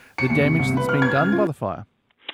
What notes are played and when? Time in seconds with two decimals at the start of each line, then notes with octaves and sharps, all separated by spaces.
0.18 C#7
0.30 D#2
0.44 C3
0.59 C2
0.77 B4
0.89 F6
1.02 G#6
1.20 C#3
1.32 F4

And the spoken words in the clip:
the damage that's been done by the fire?